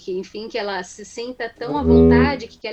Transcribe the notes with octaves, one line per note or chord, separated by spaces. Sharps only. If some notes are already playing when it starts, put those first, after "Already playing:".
G#2
D3
D#3
E2